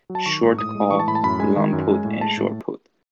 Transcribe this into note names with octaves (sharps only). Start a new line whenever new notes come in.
F#3
A5
D#3 C#6
G#2
A2 D#6
G#3
E3 C#6
A5
A2 B5
A5
F#2 B5
G#3 G#5
D#3
F#2
G#3
A2
G#3 A5
A2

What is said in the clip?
short call, long put, and short put.